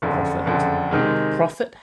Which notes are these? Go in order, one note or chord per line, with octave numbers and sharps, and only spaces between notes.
F#1 F2 D3
F#1 F2 D3
C3 D#3 G#3